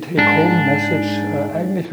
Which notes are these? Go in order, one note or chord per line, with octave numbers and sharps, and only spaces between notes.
G#2 D4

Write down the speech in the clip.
Take-Home-Message äh, eigentlich